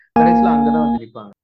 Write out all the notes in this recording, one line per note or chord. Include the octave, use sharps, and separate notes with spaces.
A1 A#3 G#5